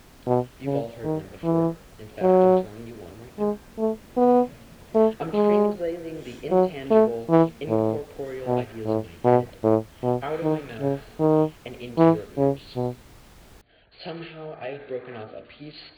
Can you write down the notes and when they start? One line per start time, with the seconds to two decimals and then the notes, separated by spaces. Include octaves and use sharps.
0.26 B2
0.65 C#3
1.04 D#3
1.44 E3
2.22 F#3
3.39 G#3
3.78 A3
4.17 B3
4.94 A3
5.34 G#3
6.51 F#3
6.91 A3
7.30 E3
7.69 A2
8.47 B2
8.86 A2
9.25 B2
9.64 A2
10.03 B2
10.42 D#3
10.81 C#3
11.20 D#3
11.98 E3
12.37 C#3
12.76 B2